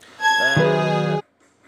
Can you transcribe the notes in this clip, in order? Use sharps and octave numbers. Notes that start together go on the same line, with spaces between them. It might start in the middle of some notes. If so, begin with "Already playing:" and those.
A5 G#6
D#3 F#3 G#4 B4